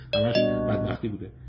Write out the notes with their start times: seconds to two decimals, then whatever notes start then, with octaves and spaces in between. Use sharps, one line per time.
0.13 D5
0.35 A#2 G3 B3 D4 F#4 D#5
0.80 A#2